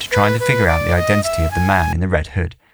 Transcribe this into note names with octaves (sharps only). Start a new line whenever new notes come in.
B4
B4
D5
D#5
E5
G#5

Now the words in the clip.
to trying to figure out the identity of the man in the red hood,